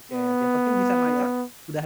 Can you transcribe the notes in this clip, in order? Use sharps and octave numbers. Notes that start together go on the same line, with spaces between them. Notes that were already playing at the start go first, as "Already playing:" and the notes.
B3